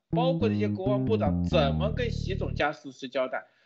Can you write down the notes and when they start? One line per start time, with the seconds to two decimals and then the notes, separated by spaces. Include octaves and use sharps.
0.13 E3
0.41 G#2
0.86 C3
1.07 G#2
1.26 F2
1.52 D#2
1.89 D1